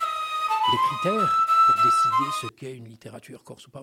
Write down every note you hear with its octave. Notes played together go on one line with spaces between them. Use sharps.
E6
D#6
A5
B5
C6
D#6
E6
E6
E6
C6
D#6